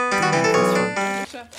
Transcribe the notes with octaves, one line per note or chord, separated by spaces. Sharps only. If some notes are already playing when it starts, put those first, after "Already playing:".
Already playing: B3
G3 G4
F#4
E3 G4
A4
B1 C#5
D4
G3